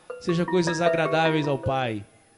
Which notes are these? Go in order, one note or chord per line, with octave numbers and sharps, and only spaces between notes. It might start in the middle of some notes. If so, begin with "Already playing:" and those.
B4
G4
E4
E4 D5
B4 E5
G4
E4
E4
C5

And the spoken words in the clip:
seja coisas agradáveis ao Pai.